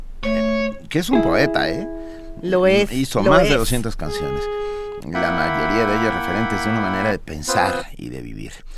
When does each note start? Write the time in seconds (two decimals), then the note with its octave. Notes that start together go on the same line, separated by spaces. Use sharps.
0.23 A3 C#5
1.13 E4 G#4
4.06 G#4
5.14 A#3 E4 E5 F#5 G5 B5
7.48 B3 C4 F4 B4 C5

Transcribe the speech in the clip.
eh, que es un poeta, ¿eh? Lo es. Hizo más de 200 canciones. La mayoría de ellas referentes de una manera de pensar y de vivir.